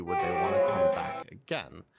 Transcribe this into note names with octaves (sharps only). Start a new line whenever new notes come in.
G4
F3 G3 F#4
G4
F#3 G#3 F#4
F4
B3
F#3 G#3 C4
E3 F#3 C4
E3